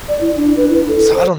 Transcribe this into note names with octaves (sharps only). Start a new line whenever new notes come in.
D5
E4
D4
B4
E4
A4
C5